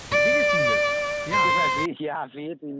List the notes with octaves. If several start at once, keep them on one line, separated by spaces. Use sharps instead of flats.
D5
C5